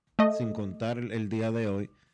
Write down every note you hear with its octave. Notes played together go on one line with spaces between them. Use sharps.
A3 D#5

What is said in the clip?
sin contar el día de hoy,